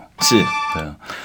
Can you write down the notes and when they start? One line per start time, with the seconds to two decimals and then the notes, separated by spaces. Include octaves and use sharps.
0.21 A5 D6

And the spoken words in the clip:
嗯、是，对啊。